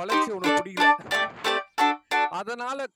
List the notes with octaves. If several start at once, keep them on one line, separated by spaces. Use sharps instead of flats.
D#4 G4 C5
D4 A4 D5
D4 A4 D5
A3 C4 G4 D5
A3 C4 G4 D5
D4 F#4 A4
D4 F#4 A4